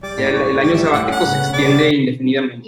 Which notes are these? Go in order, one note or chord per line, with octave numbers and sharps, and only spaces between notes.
G3 D5
A2
A2 C#5
A2
G3 D5
E5
G3
E5
A2 F#5
C#4 F#5
C#3
B3
C#3 D5
G3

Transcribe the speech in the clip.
Ya el, año sabático se extiende indefinidamente.